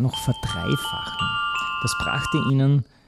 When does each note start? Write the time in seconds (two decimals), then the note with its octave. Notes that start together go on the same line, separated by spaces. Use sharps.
0.13 A5 G7
0.48 D6 F6 G7
0.84 A5 F#7
1.19 D6 F6 F7
1.54 C6 E7
1.91 F6
2.02 F7
2.26 C6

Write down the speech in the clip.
noch verdreifachen. Das brachte ihnen